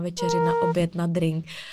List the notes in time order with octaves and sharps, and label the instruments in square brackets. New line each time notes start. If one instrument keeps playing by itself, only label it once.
[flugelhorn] A#4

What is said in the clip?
večeři, na oběd, na drink